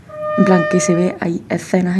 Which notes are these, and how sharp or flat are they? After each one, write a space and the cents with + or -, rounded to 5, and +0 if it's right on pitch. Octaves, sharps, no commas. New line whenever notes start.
D#5 -45